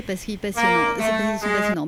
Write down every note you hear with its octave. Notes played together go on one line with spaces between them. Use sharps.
A#3
A3
G#3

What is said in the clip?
parce qu'ils passionnants. C'est parce qu'ils sont passionnants.